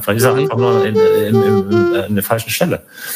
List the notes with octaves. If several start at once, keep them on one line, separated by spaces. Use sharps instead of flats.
G4
G4
A4
G4
F4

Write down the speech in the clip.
Vielleicht ist er mhm. einfach nur in, in, in, in, der falschen Stelle.